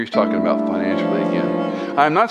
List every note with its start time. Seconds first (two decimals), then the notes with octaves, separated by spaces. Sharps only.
0.14 G3 A3 A#3 D4 E4 E5
0.90 E3 F3 C#4 F4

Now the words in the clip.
he's talking about financially again. I'm not